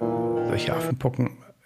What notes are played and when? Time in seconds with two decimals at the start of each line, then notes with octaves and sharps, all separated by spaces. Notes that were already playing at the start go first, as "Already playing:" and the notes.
Already playing: A#2 E3
0.36 D#3
0.70 E3